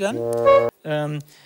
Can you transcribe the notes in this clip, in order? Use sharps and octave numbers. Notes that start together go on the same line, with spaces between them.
A#2
C#5